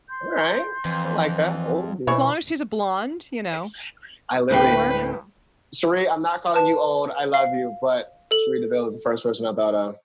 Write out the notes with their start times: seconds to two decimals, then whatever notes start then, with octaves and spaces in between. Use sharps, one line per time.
0.09 C6 G6
0.85 F2 E3
2.07 B2 E3 C#5 B5 C#6
4.51 D2 A2 B4 G5
6.54 B4 A5
7.34 F5
8.31 A4 F#7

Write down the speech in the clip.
All right, I like that. Oh, yeah. As long as she's a blonde, you know, I literally, work. Yeah. Cherie, I'm not calling you old. I love you, but Cherie Deville is the first person I thought of.